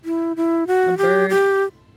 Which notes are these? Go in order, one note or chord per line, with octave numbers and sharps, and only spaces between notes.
E4
E4
F#4
G4
G4